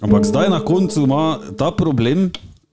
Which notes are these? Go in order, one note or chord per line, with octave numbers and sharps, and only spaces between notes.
G#3 A4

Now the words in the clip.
Ampak zdaj na koncu ima ta problem,